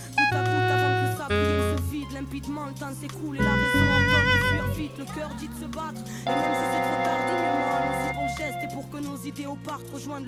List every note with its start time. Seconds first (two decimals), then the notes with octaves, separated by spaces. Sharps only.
0.18 G#5
0.31 A2 F#4
1.30 F2 G#3
3.39 B1 G#3 B4
3.74 F#1 G2 C#4
6.27 F#3 B3 C4 F5